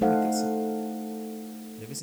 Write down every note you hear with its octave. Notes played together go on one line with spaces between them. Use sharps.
A3 D#4 A4 C5 F5 F#5